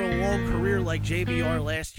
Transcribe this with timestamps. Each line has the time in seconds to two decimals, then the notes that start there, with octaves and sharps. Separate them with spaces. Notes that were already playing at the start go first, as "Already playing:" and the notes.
Already playing: A#3
0.11 C2 C3
0.31 A#1 A#2
0.49 G#1 G#2
1.27 B3